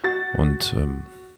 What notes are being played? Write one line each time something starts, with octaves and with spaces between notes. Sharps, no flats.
F#4 A6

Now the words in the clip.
und ähm,